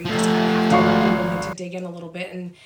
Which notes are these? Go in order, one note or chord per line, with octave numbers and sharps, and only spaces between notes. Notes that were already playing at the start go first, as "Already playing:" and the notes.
F3 A3
G#1 F5 C#6